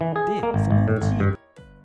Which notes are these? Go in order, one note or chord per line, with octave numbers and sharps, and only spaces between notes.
E3
G#4
A#3
G#1
G#1
A2
G#1
G2